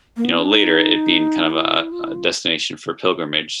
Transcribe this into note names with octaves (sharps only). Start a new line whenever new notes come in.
A#3
B3
D4
D#4
E4
F4
E4
F4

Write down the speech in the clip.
you know later it being kind of a, a destination for pilgrimage.